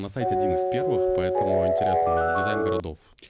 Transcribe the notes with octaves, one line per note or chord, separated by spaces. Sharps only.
F#4 C#5 F#5
F#4 C#5
G#4 B4 D5 G#5
E5
E5
F#5
G#5
G#4 B4 D5 F#5
D6
F#6
E6
C#6
E4 A4 C#5